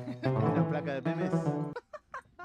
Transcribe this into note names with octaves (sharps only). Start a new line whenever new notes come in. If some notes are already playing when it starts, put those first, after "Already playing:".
Already playing: B2
C3
A2
D3
E3
E3
E3
F#3
E3
D3